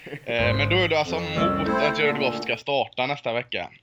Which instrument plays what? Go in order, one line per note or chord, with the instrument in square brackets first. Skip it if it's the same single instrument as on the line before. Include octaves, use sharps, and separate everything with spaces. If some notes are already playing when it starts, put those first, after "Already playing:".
[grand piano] G#1 C5
F#7
[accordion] F2
[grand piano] C2 C#4 E6
[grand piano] A3 [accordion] C4 E4 C5
[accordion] A#2 D3